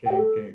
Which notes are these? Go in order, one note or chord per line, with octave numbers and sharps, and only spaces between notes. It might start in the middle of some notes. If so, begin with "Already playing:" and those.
G5
G4
A4